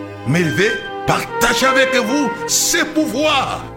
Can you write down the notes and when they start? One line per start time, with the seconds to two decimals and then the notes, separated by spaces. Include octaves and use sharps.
0.44 G6
0.84 G4
1.30 A#4
1.60 C5
2.09 A#4